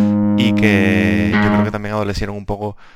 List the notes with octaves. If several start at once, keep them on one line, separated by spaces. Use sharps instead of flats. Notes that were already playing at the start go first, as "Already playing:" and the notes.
Already playing: G#2
G#2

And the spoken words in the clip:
y que yo creo que también adolecieron un poco